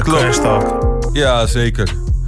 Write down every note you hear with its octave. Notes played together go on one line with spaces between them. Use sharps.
F4
G#4
D4
C4
A#3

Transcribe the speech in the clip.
Crash Talk. Ja, zeker.